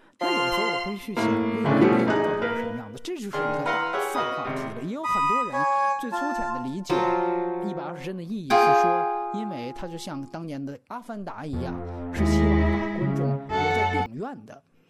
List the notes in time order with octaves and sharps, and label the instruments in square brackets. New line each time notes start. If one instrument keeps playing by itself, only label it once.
[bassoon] F3 [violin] C6 F6
[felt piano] A2 A#3
F#1 A2 C#3 D4
B2 F3 G3 A3 B3 C#4
A#1 D#4 G#4 F#6
A#3 A#4 B4
[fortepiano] D#3 D4 G#4 C6 F6
E4 B4 F5 F#5 A#5 C6
G4 G#4 C#5 E5 F#5
F#4 B4 D#5 F5 B5 D#6
G#1 C3
[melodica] B5 D#6
C#5 G#5
F4 A5
[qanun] F3 F#3 F4 C5
[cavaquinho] F4 G#4 G5
[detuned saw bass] F2
[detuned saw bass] D#2 [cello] G#3 E4
[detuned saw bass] C#3
[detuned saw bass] F#2 [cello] A4 F#5